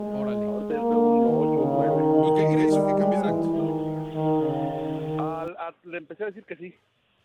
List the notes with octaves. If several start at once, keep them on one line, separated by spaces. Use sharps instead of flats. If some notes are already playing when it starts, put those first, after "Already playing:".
Already playing: G#3
A#3
D#3
C#3
D#3
D#3
D#3
G3
G#3
E3
D#3
D#3
C#3
D#3
D#3